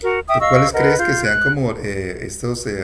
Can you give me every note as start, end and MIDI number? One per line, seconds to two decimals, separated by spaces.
0.03 0.18 66
0.03 0.18 70
0.27 0.39 76
0.27 0.39 79
0.27 0.39 87
0.40 0.67 75
0.40 0.67 77
0.40 0.67 85
0.40 0.67 88
0.73 0.96 70
0.73 0.96 71
0.73 0.96 75
0.73 0.96 78
0.98 1.22 65
0.98 1.22 91
1.23 1.51 90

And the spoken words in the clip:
¿Tú cuáles crees que sean como estos